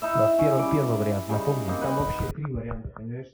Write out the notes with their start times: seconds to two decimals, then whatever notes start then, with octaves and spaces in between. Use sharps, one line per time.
0.02 D#4 E4 E5
0.39 C#4
0.58 G3 D6
1.29 C#3 G3 D#4
1.68 A#3 C4 D#4
1.81 B4 F#5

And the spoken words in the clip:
Да, в первый, первый вариант, напомни. Там вообще три варианта, понимаешь?